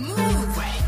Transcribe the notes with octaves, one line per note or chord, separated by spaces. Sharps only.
G3 G#3 A4 G6